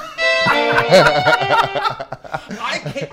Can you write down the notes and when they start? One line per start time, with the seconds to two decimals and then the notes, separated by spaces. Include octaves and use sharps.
0.18 C5 E5
0.53 A#3 D4
0.86 F#5
1.39 G4